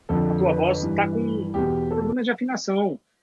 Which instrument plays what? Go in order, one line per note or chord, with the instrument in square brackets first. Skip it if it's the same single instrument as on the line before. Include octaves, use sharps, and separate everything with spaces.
[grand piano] F2 D3 F3 A4
B4
G2 E3
E2 B2 G4
A4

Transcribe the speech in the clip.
a tua voz tá com problemas de afinação